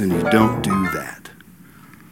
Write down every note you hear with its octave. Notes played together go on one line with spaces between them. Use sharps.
B2 E3 F#3 G#3 A3
D5 F#5 D6 F6 G#6 C#7
D#1 B3 B5 D#6
D2 A#2 D#3
C6 D#6
E6 F6 A6 C7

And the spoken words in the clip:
and you don't do that.